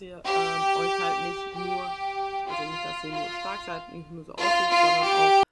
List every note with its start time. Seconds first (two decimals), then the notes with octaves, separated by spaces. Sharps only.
0.25 G4
1.52 G4
2.47 F4
3.11 F4
4.38 F4
4.69 F4
5.02 G4